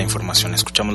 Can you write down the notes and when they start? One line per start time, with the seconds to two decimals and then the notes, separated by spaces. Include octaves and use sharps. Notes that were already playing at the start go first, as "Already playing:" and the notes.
Already playing: A2
0.31 A2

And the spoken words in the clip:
información. Escuchamos